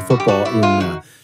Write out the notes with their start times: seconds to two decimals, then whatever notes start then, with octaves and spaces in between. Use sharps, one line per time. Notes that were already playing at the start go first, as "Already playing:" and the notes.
Already playing: F#2
0.10 G3 F#4
0.20 G4
0.28 G3 F#4
0.45 B3 E4
0.62 G#3 F4
0.80 D#3 F#4